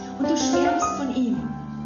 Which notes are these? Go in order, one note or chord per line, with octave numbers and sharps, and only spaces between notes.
D4
C4
F4
F5
D#6